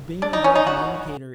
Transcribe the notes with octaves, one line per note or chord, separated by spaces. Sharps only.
D4
D#4
C#4
D#4
F#4